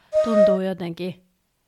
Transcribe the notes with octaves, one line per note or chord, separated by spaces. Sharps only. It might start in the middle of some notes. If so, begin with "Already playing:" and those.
D#5